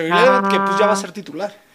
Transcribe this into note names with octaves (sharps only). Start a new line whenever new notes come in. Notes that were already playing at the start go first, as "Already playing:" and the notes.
F3
G3
G3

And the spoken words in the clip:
Irrelevant que pues ya va a ser titular,